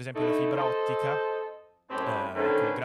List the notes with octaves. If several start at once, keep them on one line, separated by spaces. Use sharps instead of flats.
D3 A3 D#4 E4 A4
A4 C5 D#5
F#2 A2 C4 G4 D#5 B5
D3 D#3 A3 C#4 B4 C5